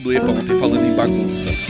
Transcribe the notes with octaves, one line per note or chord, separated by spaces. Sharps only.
A#3
F#3 B3
F#4
A#3 D4
E4
F#3